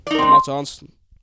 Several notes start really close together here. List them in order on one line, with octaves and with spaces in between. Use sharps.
D5 D#4 A#4 C4 G#3